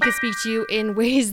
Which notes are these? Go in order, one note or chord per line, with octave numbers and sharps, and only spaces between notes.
D6 F#6 G6 A#6 B6 D7